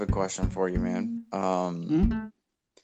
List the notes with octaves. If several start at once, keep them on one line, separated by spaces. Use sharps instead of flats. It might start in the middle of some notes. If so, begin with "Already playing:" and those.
D#3
F#3
A#3
A#3
A3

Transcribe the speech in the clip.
a question for you, man. Um, Mhm.